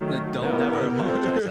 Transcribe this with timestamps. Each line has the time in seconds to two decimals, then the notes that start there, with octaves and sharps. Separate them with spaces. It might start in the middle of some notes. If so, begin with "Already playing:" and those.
Already playing: D#3 F#3 A3
0.40 B3 E4 G4 A#4
1.02 C4 F4 A4